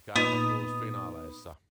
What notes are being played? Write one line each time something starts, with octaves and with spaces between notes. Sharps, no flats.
A#2 B3 D#4 D#6